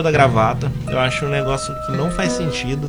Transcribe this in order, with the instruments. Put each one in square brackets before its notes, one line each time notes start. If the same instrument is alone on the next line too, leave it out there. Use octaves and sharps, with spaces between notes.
[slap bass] E1 D2 B2
[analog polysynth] D#5 E6
[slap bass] F3
[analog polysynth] B3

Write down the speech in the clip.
da gravata. Eu acho um negócio que não faz sentido.